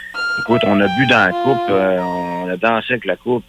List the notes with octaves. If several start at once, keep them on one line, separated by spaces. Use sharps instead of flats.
F6
E5
G5
F4
A#5